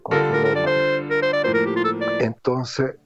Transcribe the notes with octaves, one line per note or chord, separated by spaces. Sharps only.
D3 G3 D4 F4 A4 A#4
A#4
A#4
D5
C5
A#4
C5
D5
A2 F3 A#3 C5
A#4
G4
F4
A4
D5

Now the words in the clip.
consumo humano. Entonces